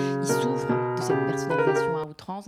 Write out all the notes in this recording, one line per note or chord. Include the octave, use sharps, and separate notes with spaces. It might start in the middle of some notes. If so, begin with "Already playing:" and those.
Already playing: C#3 F#3
B2 A#4
B2
F#4
C#3 G4
C#3 B4
A#4
G4
A#4